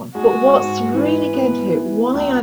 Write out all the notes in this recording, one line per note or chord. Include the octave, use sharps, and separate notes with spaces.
G#3 F#4
G#2
E3 B4
B3
E3
C#2